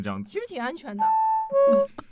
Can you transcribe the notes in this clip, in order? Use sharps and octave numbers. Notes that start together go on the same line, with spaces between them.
A5
C#5